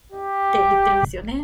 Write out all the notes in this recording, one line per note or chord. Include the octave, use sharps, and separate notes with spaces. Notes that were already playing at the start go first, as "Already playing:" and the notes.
G4